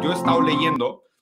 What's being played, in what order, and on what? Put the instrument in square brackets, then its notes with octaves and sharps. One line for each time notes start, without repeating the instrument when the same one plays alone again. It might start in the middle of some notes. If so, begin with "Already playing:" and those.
Already playing: [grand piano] C3 F3 A3 C4 A#5
C3 C6
C6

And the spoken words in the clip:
yo he estado leyendo,